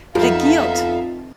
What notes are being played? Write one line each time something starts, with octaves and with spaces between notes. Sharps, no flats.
F2 F3 B3 D#4 E5 F5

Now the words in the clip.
regiert.